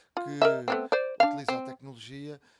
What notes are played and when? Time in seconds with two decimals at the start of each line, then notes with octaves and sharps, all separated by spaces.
0.17 F4
0.42 A#4 D#5 E5
0.68 A3 B3 C4
0.92 C5 D5
1.20 D4 F5
1.48 C4